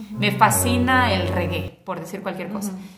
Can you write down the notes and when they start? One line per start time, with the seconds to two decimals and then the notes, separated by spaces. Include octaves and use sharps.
0.14 C3
0.50 F#2
0.85 F#2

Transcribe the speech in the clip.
Me fascina el reggae, por decir cualquier cosa.